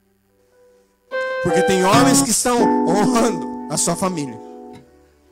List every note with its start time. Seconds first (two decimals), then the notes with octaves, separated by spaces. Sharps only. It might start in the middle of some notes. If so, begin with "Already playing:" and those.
1.12 C5
1.49 D#4 B4 F5 G5
1.93 C#3 F3 C#4 A5
2.58 B3 D4 F4 G#4 B4 A5